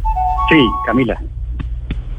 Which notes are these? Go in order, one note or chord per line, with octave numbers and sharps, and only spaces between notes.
A5
F#5
A5
C#6